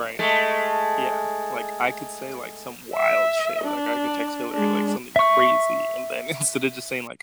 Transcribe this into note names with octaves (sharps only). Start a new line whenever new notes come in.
G#3 A3
E5
D4
G#3 D4
E5 C#6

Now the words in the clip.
Right. Yeah. Like I could say like some wild shit. Like I could text Hilary like something crazy, and then instead of just saying like